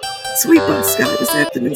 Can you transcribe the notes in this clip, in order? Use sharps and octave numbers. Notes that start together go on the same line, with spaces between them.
G5
G5
G2
E5
D5
E4